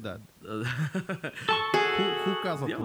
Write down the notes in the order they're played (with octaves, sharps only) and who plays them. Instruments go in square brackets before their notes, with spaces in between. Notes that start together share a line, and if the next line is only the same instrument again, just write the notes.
[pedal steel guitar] A4 A5 C#6
[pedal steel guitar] F#4 A4 [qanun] G#4